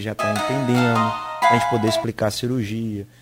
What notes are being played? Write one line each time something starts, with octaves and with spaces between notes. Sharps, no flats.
D#5 E5 G#5
D#4 F#5
A4 F5 F#5
D#5 A#5 C6
F5 F#5 G#5 B5
E4